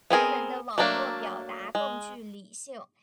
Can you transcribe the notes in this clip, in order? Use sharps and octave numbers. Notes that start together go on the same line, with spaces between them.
B3 C4 G#4 A#4
F#3 A3 A#3 D4
G#3